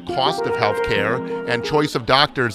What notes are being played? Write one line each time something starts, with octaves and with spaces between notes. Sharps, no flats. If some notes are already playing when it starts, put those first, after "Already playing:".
Already playing: F3 C4
F4
G4
A#4
A#4
A#4
C5
A#4
F3 G#3 C4 A#4
A#4
A#4
A#4
G#4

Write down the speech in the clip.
cost of health care and choice of doctors.